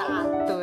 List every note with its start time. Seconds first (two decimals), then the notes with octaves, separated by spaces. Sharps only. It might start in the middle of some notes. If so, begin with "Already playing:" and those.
Already playing: G4
0.08 D4
0.16 E4
0.24 D5
0.33 F#5
0.40 E5